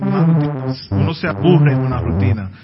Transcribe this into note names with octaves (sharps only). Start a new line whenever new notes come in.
G3
E3
D3
C3
G2
G2
D3
C3
E2
G2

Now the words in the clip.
Una rutina, uno se aburre en una rutina,